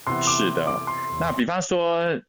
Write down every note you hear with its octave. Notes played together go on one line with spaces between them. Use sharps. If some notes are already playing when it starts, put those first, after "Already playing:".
C3 E3 B3 C6
D6
D6
C6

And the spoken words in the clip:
是的。那比方说